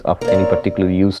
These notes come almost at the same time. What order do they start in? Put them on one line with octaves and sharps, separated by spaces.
A#4 A#3 D5 C4 C#5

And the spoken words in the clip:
of any particular use